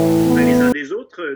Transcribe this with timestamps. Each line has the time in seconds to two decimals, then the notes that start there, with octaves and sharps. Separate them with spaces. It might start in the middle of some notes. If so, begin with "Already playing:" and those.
Already playing: A2 E3
0.26 B3